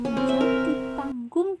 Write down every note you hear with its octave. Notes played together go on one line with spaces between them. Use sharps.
C#4
C4
E5
A#4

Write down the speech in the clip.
menjadi tanggung